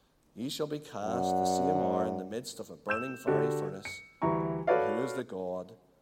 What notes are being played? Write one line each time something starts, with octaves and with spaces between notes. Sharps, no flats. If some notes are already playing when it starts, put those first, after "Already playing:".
F#2 D5 F#5
E6 G6 E7
D3 F#4 G4 A4
C#7
D2 E3 G3 E4 A#5 C#6
F#4 A4 B4 C#5 D5 F5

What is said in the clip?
ye shall be cast the same hour in the midst of a burning fiery furnace. And who is the God